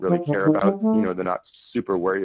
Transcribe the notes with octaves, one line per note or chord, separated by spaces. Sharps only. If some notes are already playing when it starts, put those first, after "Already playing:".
F3
D3
D#3
G3
A3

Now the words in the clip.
really care about, you know, they're not super worried